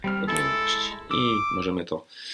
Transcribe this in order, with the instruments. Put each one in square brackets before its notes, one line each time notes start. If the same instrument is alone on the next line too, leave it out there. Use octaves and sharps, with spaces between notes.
[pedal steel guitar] G3 C4 F6
[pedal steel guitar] G#3 E4 [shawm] A4
[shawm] D6 [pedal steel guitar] E6